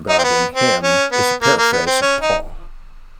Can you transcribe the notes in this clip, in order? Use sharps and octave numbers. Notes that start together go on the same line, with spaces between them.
D#4
C4
B3
C4
C#4
B3
A#3
A#3
B3
C4
C#4
D#4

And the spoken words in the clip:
God in him is a paraphrase of Paul